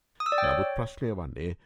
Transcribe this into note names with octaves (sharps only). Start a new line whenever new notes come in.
D#6
E6
D5
G5
C#5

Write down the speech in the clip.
නමුත් ප්‍රශ්නය වන්නේ